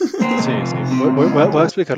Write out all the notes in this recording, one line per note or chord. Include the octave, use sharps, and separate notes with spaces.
A#3 C5
C3
F3
C3
C4
C#3
G#3
C#3